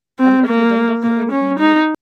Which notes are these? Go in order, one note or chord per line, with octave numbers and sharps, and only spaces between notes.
C4
A#3
A#3
C#4
D#4